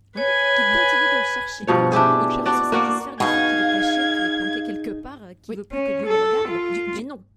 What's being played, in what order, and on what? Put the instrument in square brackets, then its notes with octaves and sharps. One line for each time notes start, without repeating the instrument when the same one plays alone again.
[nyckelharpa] B4 G#5 [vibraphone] C#5
[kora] G2 B2 F3 C#5
D4 E4 G4 G#4
D4 F#4 D5
A#3 F#4 D5 F#5
[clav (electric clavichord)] B2 [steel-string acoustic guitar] D#4 G#4 [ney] F5 [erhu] G#6
[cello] C#4
A4
F4